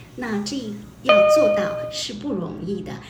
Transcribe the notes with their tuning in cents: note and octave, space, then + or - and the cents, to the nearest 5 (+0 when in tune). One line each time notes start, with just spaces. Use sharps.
D#5 -30